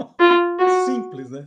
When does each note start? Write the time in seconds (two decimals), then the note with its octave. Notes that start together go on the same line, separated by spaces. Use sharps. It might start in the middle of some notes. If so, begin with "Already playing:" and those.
0.20 F4
0.59 F#4